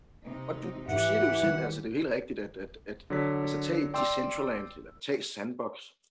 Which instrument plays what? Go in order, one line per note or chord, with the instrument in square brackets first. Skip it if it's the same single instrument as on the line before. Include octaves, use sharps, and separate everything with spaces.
[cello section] C3 D#4
[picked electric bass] G#2 [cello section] E3 G4 [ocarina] E5 [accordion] F#5
[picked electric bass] D#3 G3
[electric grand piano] D3 F#3 B6
D5 G5 C6 D6 E6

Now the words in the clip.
Og du, du siger det jo selv, altså det er jo helt rigtigt, at, at, at altså tag Decentraland, eller tag Sandbox,